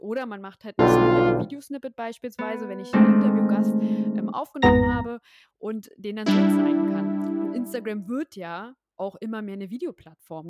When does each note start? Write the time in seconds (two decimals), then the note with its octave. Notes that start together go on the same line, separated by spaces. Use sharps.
0.79 B1 D3 G3 F4
2.39 B3
2.93 D#3 G#3 A3 C4 D4
4.62 A1 F2 G#2 B3 A#5 A#6
6.26 G3 D4 E4